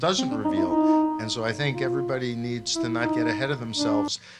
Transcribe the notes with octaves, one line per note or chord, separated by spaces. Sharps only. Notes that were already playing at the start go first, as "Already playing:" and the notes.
C4
D4
D#4
E4
D#4
F4
E4
D#4
D4